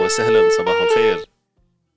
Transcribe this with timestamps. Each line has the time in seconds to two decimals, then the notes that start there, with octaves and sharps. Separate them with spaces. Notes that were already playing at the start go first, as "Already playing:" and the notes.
Already playing: A4
0.66 A#4
0.90 A4